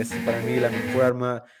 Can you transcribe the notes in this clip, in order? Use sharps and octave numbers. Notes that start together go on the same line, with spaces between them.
F#2 A#3
G2 A#3
A3
A#2 A#3
G#2 B3
A2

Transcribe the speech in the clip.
Es para mí la mejor arma